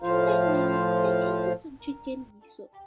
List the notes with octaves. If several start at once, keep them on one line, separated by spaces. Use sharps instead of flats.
A2 F3 F4 C5 F5